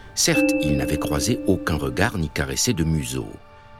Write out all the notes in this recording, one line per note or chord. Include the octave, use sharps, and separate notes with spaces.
D4 D#4 C5 E7